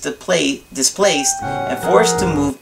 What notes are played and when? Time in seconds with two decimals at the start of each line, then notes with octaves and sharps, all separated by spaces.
1.04 G5
1.42 A2 C#3 C#4 F#5
1.83 F3 G#4 A#4 F#5
2.17 A#1 G2 D3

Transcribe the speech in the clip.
displaced and forced to move